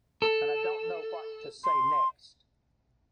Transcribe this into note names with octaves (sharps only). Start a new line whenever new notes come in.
A4
C6